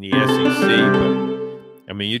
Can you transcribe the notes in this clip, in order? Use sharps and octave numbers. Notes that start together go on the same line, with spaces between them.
C3
A4
D4
G3
C3
A4